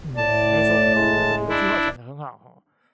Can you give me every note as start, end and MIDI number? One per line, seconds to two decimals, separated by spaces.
0.17 1.61 45
0.17 0.92 74
0.17 1.35 81
0.95 1.62 56
1.49 1.88 62
1.49 1.88 64